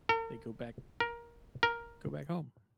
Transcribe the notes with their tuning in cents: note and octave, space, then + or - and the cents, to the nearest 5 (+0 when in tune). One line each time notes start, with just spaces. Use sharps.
A#4 -45
A#4 +15
A#4 +5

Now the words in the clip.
they go back go back home.